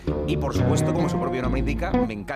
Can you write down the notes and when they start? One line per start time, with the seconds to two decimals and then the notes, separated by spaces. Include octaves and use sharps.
0.07 D2
0.55 F#2 B2
0.75 D#3
0.98 F3
1.44 A1
1.91 D1 B3